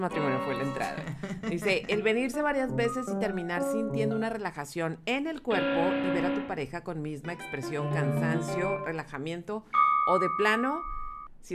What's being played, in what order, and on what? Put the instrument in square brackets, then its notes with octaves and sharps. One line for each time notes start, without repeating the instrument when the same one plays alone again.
[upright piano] G3 C#4 [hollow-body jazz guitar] A#3 B4 [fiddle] A#5 E6 [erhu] C#6
[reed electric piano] F4
D4
C3
D#6
G3
F#5
C#4
C#3
F5
[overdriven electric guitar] B3 C#4
[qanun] B4
G5
F4
D3
G#4
A#3
A#3
F4
G3
G5
[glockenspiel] D6 D#6 C#7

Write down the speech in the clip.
matrimonio fue la entrada. Dice, el venirse varias veces y terminar sintiendo una relajación en el cuerpo y ver a tu pareja con misma expresión, cansancio, relajamiento o de plano, si